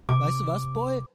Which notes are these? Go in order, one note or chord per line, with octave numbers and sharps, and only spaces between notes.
C3 D6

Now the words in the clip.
Weißt du was, Boy?